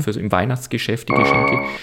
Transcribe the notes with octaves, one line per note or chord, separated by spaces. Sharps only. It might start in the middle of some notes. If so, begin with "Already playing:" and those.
C#2 C#6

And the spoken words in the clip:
für im Weihnachtsgeschäft die Geschenke,